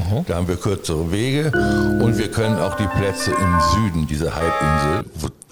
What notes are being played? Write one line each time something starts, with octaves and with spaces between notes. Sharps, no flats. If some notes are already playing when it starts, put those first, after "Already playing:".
C2 G#2 F4 F#6
D4
C4
A5
D5
C5
D4
G#4 A4 C#5 D#5 D6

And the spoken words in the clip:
Da haben wir kürzere Wege und wir können auch die Plätze im Süden dieser Halbinsel, wo